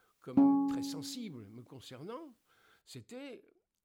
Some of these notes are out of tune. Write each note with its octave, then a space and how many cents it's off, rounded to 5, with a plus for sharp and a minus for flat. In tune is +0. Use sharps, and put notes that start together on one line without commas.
C#4 +5